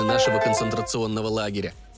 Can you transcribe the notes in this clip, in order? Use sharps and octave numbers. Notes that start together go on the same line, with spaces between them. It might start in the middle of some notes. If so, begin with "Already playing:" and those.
Already playing: C5
C4
A3
A4
F4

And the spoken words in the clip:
нашего концентрационного лагеря.